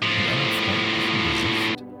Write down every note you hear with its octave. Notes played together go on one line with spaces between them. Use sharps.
A2 F3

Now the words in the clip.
und einem freundlichen Gesicht